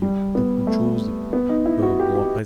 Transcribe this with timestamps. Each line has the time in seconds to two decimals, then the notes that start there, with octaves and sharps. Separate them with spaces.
0.02 G3
0.35 B3
0.67 A3
1.33 B3
1.49 D#4
1.66 E4
1.82 F#4
2.00 G4
2.15 G4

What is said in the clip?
y a eu beaucoup de choses. Euh, bon après